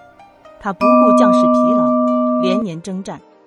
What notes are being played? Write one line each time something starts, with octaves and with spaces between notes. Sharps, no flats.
B3 D#5 D6